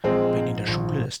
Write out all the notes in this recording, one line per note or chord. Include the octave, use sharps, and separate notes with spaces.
A#1 G#3 C4
G#2
A#1